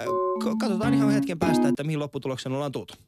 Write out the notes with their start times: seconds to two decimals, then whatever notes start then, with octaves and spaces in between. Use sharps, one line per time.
0.05 F#4 C#5 C6
0.36 A3
0.83 C#3
1.42 B3 D#4 F4 G#4